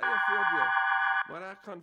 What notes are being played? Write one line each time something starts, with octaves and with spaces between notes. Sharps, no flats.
G5 A#5 C6 D6 F#6 G#6